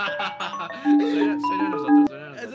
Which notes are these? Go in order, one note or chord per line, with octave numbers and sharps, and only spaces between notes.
D5
G#5
D#6
C#6
E5
D4
A#4
E4
B5
D#4
A4
D4